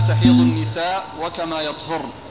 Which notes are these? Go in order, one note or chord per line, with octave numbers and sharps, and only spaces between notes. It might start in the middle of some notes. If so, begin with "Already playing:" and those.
Already playing: A2
B3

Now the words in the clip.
تحيض النساء وكما يطهرن